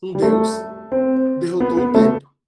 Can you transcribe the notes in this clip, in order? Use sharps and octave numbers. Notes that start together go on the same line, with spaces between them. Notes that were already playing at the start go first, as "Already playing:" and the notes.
G3
A3
C4
B3
B3
A3